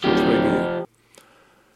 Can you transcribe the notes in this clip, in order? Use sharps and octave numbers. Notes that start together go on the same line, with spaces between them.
D1 F3 G4